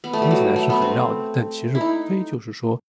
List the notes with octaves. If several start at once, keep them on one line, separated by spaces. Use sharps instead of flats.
B3
A3
G3
F#3
A3
B3
C4
E4
D#4